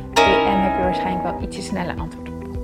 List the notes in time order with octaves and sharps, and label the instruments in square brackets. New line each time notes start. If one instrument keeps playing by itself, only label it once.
[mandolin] C#4 D#4 E4 A#4